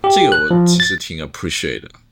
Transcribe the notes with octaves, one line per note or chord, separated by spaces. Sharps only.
G4
F#6
F3
A6